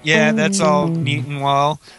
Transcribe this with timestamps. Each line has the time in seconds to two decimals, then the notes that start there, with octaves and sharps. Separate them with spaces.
0.14 A3
0.41 G3
0.62 F#3
0.82 E3
1.03 B2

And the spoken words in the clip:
Yeah, that's all neat and well.